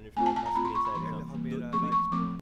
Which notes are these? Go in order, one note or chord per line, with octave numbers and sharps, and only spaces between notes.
A3 C4 F4 G#5
A5
A5
A#5
A3 C4 F4 B5
C6
C#6
B5
E3 G3 A#3 C6
E3 G3 A#3
F3 A3 C4 C#6
C#6
F3 A3 C4 D6